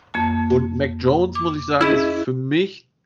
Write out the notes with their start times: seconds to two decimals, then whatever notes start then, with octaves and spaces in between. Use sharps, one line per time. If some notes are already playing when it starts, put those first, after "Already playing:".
0.14 F2 A#3 A5
1.35 D6
1.81 C#4 E4 G#4 D#5